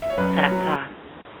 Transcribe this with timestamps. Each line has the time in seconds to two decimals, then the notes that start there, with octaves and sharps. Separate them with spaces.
0.02 E5
0.10 C#5
0.17 F#2 B4
0.35 C#5
0.51 F#3